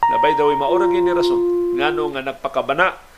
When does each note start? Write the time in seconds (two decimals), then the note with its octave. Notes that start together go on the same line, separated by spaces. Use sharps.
0.03 A#5
0.68 F4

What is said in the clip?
Na by the way, maorag yun ni ngano nga nagpakabana